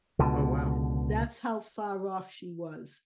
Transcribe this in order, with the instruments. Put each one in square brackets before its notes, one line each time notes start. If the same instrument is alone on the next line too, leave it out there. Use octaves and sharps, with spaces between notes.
[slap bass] C#2 B2 D3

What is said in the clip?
Oh wow. That's how far off she was.